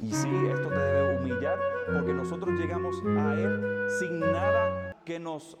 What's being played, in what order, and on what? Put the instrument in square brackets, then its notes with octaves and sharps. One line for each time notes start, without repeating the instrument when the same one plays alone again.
[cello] C#3 [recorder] D#4
[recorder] F#4
B4
[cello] F#2 [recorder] C#5
[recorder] B4
C#5
C#5
B4
[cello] F2 [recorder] A#4
[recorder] F#4
[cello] F#2 [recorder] F4
[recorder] F#4
[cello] G#2 [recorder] G#4
[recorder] A#4
B4
B4
[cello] F#2 [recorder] C#5
[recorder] C#5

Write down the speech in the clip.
Y sí, esto te debe humillar porque nosotros llegamos a Él sin nada que nos